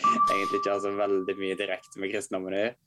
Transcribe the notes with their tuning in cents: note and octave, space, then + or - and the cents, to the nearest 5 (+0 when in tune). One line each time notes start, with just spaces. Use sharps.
D6 -10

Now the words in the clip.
egentlig ikke har så veldig mye direkte med kristendommen å gjøre.